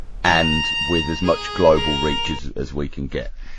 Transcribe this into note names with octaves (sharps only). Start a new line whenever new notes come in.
A#5
G#4
A#4